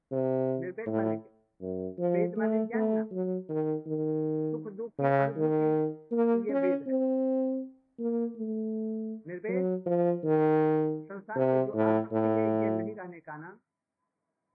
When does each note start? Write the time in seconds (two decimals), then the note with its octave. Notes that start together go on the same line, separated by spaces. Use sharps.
0.12 C3
0.86 A2
1.62 F#2
1.99 F3
2.36 A3
2.74 A3
3.11 F#3
3.49 D#3
3.86 D#3
4.99 C#3
5.37 D#3
6.11 A#3
6.49 C#4
6.87 C4
7.99 A#3
8.36 A3
9.49 F#3
9.86 F3
10.23 D#3
11.36 C3
11.74 A2
12.11 A2